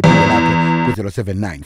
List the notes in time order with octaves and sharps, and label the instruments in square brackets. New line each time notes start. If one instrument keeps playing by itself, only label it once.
[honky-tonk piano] E2